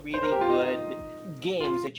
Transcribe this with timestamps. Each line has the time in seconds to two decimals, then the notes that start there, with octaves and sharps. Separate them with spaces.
0.14 C5
0.23 A#4
0.31 G4
0.41 F4
0.50 D#4
1.61 F4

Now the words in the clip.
really good games that